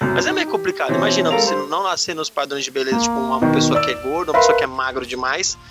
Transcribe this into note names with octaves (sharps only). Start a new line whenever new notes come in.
C2 F#2 B2
D#4
G4
B2 E3 C4 C#4
G#3 A4 A#4 F5 F7
G3 C5
A#3
B2 D#3
D5 E6
A#4 B4 E5 F5 B5 C6